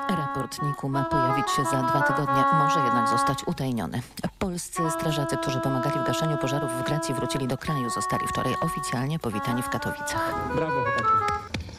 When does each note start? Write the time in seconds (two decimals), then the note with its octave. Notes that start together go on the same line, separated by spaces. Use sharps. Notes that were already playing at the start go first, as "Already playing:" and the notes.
Already playing: C#4
0.58 F#4
0.93 E4
1.10 E4
1.29 G#4
1.46 F#4
1.64 E4
1.82 E4
1.99 D4
2.09 C#4
2.27 C#4
4.76 F#4
4.83 E4
7.66 F#4
9.32 C#4
9.50 D4
9.55 C#4
9.78 D4
9.97 D4
10.14 E4
10.32 G#4
10.49 B4
10.67 B4
10.85 C#5
11.03 A4
11.20 G#4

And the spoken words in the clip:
Raport NIK-u ma pojawić się za dwa tygodnie, może jednak zostać utajniony. Polscy strażacy, którzy pomagali w gaszeniu pożarów w Grecji, wrócili do kraju. Zostali wczoraj oficjalnie powitani w Katowicach. Brawo, chłopaki.